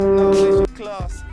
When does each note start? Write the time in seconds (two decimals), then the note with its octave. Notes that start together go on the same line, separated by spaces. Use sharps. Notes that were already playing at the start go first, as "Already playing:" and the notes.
Already playing: G3
0.19 F#2 D#3 F#3